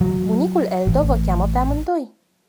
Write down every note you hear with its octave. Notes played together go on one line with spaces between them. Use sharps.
F#3
A1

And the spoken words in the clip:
Bunicul Eldo vă cheamă pe amândoi.